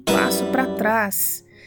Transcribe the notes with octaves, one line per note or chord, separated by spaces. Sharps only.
F#2 G3 E4 B4 E5